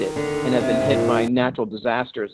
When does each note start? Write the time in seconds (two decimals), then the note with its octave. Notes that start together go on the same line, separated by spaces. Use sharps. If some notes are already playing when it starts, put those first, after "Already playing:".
Already playing: D#3
0.16 D3
0.60 C3
0.80 G#2
0.90 A#2